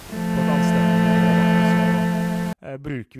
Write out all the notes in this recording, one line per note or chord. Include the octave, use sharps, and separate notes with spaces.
F3 A3